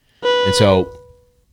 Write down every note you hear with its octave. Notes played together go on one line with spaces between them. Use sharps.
B4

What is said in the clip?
And so,